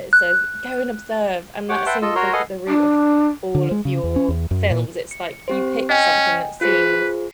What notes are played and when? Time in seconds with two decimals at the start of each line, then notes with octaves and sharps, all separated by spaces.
0.13 F#6
1.69 G4 C#5 F#5 D6
1.86 B4 E5 F#5 G5 A5 C6
2.02 F4 A4 D#5 E6
2.15 F#4 A#4 C#5 A#5 C6
2.33 A4 B4 D#5 F5 F#5 G#5
2.68 D4
3.55 D3
3.71 G#3
3.85 C#3
4.03 E2
4.16 C#4
4.28 E2
4.51 F#2
4.71 A#2
5.11 C#7
5.48 C4 G4 C5
5.90 C#4 D#5 G5 G#5
6.61 F4 G#4 B4 C5